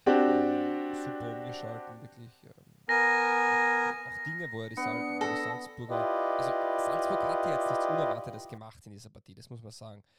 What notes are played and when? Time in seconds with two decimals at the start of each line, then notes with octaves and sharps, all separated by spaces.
0.06 C4 D4 F#4 G4
2.89 B3 A#4 G#5 A#6
4.77 B3 D4 C#7
5.21 A4 A#6
5.90 E4 F4 G4 B4 D5 D#5